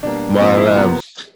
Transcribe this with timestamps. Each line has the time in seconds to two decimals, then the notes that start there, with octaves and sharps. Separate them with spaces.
0.03 B2 G3 A#3 D4
0.39 A#2 F3 A#3 C4
0.57 E4
0.75 C3 F3 A#3 B3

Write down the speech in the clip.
Maar ehm um,